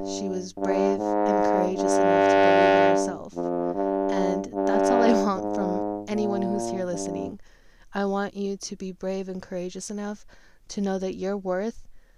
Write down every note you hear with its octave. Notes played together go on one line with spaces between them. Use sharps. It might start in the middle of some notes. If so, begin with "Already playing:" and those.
Already playing: G2
G2
G#2
G2
F2
G2
G2
G#2
A#2
G2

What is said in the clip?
she was brave and courageous enough to believe in herself. And that's all I want from anyone who's here listening. I want you to be brave and courageous enough to know that you're worth